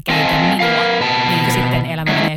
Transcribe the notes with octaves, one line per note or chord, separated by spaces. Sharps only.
C4 F4 A4 D#5 G#5 A5
A#4 B4 F5
B2 B4 A5
F#3 G#3 A3 C#4 E4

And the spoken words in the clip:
kehitän minua niin Kyllä. sitten elämä menee